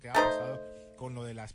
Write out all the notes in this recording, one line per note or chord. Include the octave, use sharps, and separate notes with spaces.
A3 D#4 C5